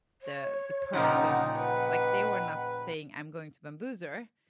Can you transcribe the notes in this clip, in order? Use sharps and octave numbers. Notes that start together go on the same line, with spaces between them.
C#5
A#2 C#3 F3 D#4 D#5 F#5 G5 A#5
B4